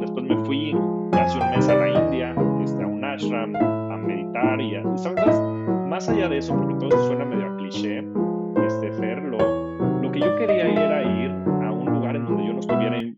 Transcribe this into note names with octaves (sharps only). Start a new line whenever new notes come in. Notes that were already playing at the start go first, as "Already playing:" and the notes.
Already playing: F3 G#3
A2
F3 G#3
F2 G#5
G5
C3 D#3 G3
D5
E2 D#5
C#3 E3 G#3
G#2
D#3 G#3
F5
A2 E5
F3 G#3
A2
F#3
E5
A2 D#5
F#3
E2
C#3 E3 G3
B2 B4
G3
G#2
F3 G#3
A2 C5
F#3
E2 C#5
C3 D#3 F#3
G#2 D5
D#5
F3 G#3
E5
F#2
D3 F#3
A#2
F3 G#3
B2 E5